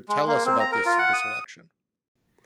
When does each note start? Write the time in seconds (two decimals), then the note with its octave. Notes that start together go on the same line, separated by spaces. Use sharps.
0.09 G#3
0.27 A#3
0.46 C4
0.60 A#5
0.72 A#4
0.86 F4
0.99 F#5
1.13 D#6